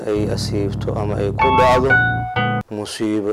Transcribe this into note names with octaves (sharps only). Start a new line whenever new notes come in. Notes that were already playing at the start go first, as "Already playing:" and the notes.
C2 G#2
C2 F#2 A5 C#6
A#1 E2 A#2 F#5
A#2 D3 G#3 B3